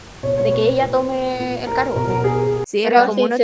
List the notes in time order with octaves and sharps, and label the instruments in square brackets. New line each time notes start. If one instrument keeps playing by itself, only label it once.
[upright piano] B2 C#5
C#5
B4
A#2
A#2
A#4
B2 A#4
A#4
G#4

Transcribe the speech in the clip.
de que ella tome el cargo. Sí. Sí, Pero era como sí, un sí.